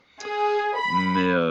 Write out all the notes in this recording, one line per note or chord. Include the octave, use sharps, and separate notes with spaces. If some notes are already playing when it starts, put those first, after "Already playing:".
G#4
B5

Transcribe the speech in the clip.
mais